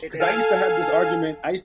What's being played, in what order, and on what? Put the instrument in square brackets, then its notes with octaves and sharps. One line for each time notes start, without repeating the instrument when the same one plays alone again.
[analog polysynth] A4 F5 G#5